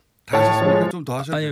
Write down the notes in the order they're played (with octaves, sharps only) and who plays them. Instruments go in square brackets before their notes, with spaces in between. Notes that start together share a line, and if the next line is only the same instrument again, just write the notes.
[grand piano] A2 [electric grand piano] C#5 A5
[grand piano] F3 G#3